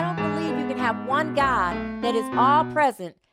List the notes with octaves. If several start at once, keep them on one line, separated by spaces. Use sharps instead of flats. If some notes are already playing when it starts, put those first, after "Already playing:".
Already playing: E3
G#2
B3
G#2
B2
B1
A3
C4
B2